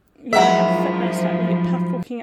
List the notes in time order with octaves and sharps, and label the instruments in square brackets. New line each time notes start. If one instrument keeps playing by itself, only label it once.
[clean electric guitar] G#2 F#3 E4 [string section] F3 [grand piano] G#3 F#5 [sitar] A#4 E5